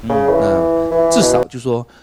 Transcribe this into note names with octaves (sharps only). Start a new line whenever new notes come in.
C#3
E3
E3
B2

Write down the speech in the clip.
嗯那至少就说，